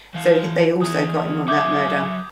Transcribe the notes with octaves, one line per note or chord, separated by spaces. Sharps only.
E3 F5
E3 B3 D#6
F#3 E5 D6 G6 G#6